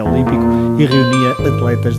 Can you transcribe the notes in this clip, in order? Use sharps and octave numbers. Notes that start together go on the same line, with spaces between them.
E2
A#2
C5
D6
G#1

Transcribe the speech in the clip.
Olímpico e reunia atletas